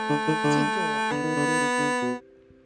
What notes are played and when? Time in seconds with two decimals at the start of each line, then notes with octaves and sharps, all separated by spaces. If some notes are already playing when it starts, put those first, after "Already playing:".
Already playing: A3
0.10 D3
0.27 D#3
0.44 D3
1.11 D3 B3
1.23 D#3
1.36 D3
1.47 D#3
1.60 D3
1.78 D3
2.02 B2